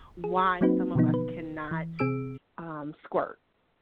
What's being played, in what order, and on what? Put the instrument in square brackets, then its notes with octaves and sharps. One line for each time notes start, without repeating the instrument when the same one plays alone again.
[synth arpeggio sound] G#4
F#3 A#3 C4 D#4 F#4 B4
B2 D3 E3 F3 B3 D#4
B4
E3
C3 C4 G#4 E6 D7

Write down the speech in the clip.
why some of us cannot um, squirt.